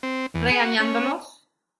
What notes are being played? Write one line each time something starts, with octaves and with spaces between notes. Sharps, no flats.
C4
E2
G#4
F#4
C#4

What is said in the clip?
regañándolos,